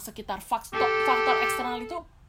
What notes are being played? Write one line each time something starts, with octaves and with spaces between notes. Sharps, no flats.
G4 A4